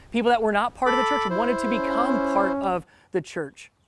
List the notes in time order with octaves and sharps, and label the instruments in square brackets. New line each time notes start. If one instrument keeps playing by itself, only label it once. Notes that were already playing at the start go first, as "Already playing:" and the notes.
[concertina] A4 B5 D6
E4 C5
[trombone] C#4